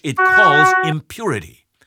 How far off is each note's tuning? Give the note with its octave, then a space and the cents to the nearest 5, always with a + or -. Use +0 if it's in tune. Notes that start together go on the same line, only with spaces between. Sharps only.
F#4 +15